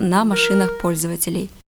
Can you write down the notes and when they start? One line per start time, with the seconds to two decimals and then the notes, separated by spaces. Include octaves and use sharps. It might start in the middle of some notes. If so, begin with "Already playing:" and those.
Already playing: F3
0.32 A#4